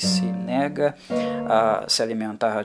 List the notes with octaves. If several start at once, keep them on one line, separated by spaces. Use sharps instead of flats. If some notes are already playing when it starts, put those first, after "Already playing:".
F#3 C5 D5 F5
D2 A#3 B4 C#5 D#5 F5